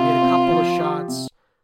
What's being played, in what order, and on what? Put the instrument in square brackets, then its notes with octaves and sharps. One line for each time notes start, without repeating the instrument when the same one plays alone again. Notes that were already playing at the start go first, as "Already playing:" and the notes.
Already playing: [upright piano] C3 [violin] F4
[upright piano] C4
F3
G4
C3